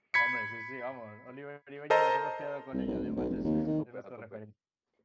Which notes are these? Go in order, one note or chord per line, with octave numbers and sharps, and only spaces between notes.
B5 G#6 B6 C#7
A4 A#4 C5 D#5 A5 A#5
C2
B1
D2
B1
F1
D#2
D#3